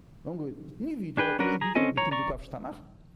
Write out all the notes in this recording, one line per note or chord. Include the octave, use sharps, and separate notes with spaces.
D4 G#4 B4 G5
C#4 D4 F#4 A#4 B4
G#4 A#5
C4 C#4 A4 D#5 G#5
C#5 A#5
D5 A#5 C#6